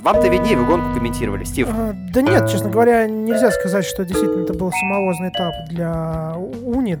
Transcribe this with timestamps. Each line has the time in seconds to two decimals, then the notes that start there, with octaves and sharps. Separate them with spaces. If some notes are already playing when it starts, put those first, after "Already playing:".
0.14 F#1 D#3 B3 A#4 D#5
2.26 A2
3.30 C5 D#5 E5
3.49 B4 C#5 A6
4.14 D#4 A4 B4
4.72 F#5 A#5 C#7 D#7 E7
5.34 D5 F5 F#7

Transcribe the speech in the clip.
Вам-то виднее, вы гонку комментировали, Стив. А, да нет, честно говоря, нельзя сказать, что действительно это был самовозный этап для Уни,